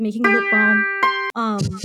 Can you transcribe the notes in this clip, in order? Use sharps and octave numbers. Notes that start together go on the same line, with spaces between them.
G4
C6